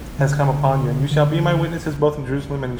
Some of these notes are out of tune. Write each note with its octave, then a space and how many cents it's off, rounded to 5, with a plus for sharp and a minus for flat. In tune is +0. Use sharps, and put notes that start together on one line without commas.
D3 -35
D3 +10